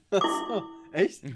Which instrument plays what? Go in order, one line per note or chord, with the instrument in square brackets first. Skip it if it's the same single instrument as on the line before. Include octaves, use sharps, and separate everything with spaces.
[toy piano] E4 D6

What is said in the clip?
Achso, echt?